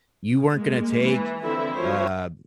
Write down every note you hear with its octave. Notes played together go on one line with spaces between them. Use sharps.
G#3 A#3
E3
D3 F3 C4 E4 A4 E5
F3 F#3 C5 C#5